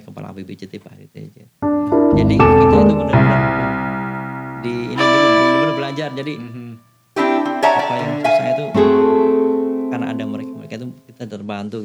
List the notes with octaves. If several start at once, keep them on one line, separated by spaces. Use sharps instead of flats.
D4
D4 E4 A#4
G#1
E1 C4 A4 G#5 D6 E7
G#3 A#3 D5
C2
E4 D5
C4 D4 E4 G4
C4
C#5 D5 E5 F#5 A5 A#5
D5
D3
E5 F5 G#5
A3 C4 F#4 G#4 A4